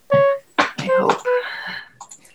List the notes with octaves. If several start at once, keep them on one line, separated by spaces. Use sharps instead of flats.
C#5
C5
B4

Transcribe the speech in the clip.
I hope.